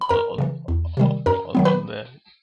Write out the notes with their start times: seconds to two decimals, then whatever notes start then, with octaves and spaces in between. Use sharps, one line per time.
0.01 B5
0.09 F#2 A#4 A#5
0.38 C#3 E3
0.68 E2
0.97 C3 D#3 G3
1.26 F#2 A#4 A#5
1.55 D#3 F#3 B3
1.65 B4 B5